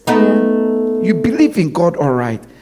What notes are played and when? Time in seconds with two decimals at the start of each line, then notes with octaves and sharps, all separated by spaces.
0.07 A3 B3 D#4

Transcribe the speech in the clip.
Yeah. You believe in God, all right,